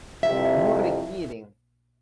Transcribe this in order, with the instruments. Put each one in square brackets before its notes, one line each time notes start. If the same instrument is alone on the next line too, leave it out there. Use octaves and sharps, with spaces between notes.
[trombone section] C2 F2 C3 [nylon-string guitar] E5